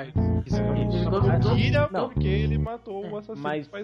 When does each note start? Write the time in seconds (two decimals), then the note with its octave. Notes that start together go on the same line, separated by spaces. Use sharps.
0.16 A#1 F2 A3
0.50 A#1 G#3
1.21 G#1 B2 B3
2.17 D2